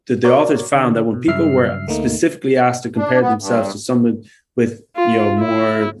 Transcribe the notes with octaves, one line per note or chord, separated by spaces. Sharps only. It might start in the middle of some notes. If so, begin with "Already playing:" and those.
F#4 A#4 C#5 D5
D3
B2
G2 C#3 F#3 E5 F6 C7
D2 A3 A#3 D#4
D4
B3
G2
F4
E4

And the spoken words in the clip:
the, the authors found that when people were specifically asked to compare themselves to someone with you know more